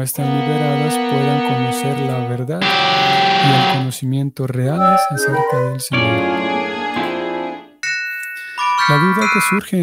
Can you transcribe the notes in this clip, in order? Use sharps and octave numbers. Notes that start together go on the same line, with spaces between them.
A#3 B3
F#3 G4
F#4
C#5 D5 G5 E6
C#4 D#4 G#4 G6
A#4 G5 B5
B4 D5 C6
F#2 A2 C#4 D4 F4 G#4 C#5 D5
A#3
F2 C4 E4
F#6 A#6 C#7 E7
B5 D6 A6 D7
C#6 F6 G6 A6 B6 C#7
E6 F#6 C7 D7 D#7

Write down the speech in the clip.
están liberadas puedan conocer la verdad y el conocimiento reales acerca del Señor. La duda que surge